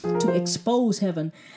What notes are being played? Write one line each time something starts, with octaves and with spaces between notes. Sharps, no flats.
F3 G#4
A#4
F3
C5